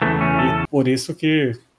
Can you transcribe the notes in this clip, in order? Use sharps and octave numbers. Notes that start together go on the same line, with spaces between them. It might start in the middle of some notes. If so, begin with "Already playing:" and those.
E2 C#3 E3 A3
C#4
A4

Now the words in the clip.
e por isso que